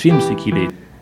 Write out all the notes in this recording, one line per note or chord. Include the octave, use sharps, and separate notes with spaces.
E3 G4
E3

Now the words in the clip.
film, c'est qu'il est